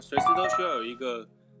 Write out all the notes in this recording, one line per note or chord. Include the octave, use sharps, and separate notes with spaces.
F#5
D6
F#5
D#5
E6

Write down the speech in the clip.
随时都需要有一个